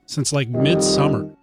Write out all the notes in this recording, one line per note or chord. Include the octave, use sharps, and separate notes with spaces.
F2 D#3 G3 G4 D#5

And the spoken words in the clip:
since like midsummer.